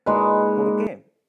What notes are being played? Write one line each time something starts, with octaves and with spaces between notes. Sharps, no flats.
A#2 G#3 D#4 B4